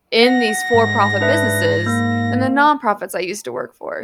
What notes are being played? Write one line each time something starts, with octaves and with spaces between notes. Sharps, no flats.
F#5 A#6
G#2
D4 B4 E5
A#3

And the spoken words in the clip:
in these for profit businesses than the nonprofits I used to work for.